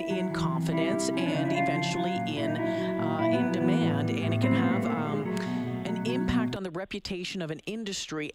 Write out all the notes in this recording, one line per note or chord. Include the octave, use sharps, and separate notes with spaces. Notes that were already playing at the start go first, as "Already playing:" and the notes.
Already playing: E4
F#3
E3
C3
G3 E4
C3
F3 C#4
D4
C#3 D#4
E4
C#3 F4
F3
F#3
A#2
A#2 E4
D#4
F#3 E4
F#3
A#2
A#2 E4
B3
F#3
E3 B3
A2
G3
A2
G3 C4
B3
A#2
A3
A#2 A#3
A3
G3
G#3
F#3 A3
B2
B2
F#3
F#3
B2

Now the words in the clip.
in confidence and eventually in uh, in demand, and it can have. Um, an impact on the reputation of an industry.